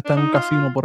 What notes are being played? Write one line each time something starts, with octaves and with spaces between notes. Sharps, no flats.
D4
D#4
F4
F4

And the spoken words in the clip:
está en un casino, por